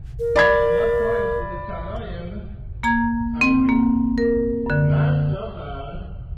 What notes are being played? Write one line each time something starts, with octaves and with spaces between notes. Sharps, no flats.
A#4
D5 B5 G#6
A#3 A#5 G#6
C4
A#3
A#4
F#2 D3